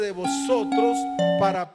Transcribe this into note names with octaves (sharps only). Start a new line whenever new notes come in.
C#4 G5
C#4 F#5
F3 D5